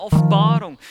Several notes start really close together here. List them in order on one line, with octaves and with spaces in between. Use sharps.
D#3 G3 F3